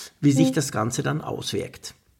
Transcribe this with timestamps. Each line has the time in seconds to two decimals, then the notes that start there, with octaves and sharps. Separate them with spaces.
0.36 C4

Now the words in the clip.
wie sich das Ganze dann auswirkt.